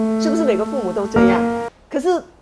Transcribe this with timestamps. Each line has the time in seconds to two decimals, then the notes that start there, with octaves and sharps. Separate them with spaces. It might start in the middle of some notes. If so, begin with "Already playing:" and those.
Already playing: A3
1.16 A#3 A#4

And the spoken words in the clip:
是不是每个父母都这样？可是